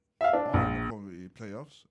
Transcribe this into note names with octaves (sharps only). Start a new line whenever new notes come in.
E5 F5
D4
A#1